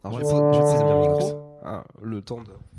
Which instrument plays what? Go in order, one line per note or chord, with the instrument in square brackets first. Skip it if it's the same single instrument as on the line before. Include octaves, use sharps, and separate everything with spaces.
[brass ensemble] D3